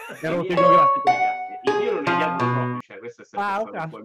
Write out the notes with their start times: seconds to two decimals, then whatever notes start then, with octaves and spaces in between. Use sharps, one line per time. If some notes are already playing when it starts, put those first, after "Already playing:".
0.57 C#5
1.07 F#5
1.67 G#4
2.07 F3
2.40 B2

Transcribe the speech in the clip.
era autobiografico. Il mio non eiacula proprio, cioè questo è sempre Ah, stato ok, un po' il